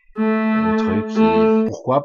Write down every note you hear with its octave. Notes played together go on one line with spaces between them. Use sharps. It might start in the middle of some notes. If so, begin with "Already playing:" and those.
A3
A3